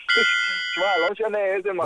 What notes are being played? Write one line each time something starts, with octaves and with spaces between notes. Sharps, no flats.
F6 F#6 B6 C7 F#7 G7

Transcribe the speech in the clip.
תשמע, לא משנה איזה מקום.